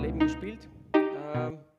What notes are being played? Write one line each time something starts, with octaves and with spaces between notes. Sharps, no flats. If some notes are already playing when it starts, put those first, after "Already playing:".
Already playing: C#2 B2
D#4
D#4 G4
B2